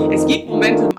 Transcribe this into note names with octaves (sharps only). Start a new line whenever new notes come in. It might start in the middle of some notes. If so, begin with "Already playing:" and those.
Already playing: F2 D#3 A3 D#4 A#4
D#3 A3 D4 F4 A#4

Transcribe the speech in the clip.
es gibt Momente im